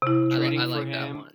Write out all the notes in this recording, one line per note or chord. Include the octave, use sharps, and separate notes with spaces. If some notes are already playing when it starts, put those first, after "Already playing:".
C3 E4